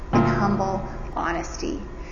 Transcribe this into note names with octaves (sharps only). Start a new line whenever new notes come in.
D2 A#2